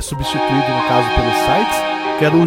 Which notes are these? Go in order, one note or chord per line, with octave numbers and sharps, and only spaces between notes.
D#4 F#4 G5 G#5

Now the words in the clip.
substituído, no caso, pelos sites, que era o